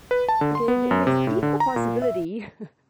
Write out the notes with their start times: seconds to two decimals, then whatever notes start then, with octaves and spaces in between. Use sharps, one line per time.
0.11 B4
0.29 A5
0.41 D3
0.55 C6
0.68 B3
0.91 F#2
1.07 C3
1.27 A2
1.43 D3
1.60 A#5
1.76 A#2
2.02 E5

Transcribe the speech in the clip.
Okay, there's equal possibility